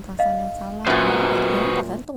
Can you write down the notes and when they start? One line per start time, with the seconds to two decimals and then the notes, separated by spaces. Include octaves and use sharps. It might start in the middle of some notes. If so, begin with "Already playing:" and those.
0.19 D#5 F5
0.87 F#2 A#2 F#4 B4 C5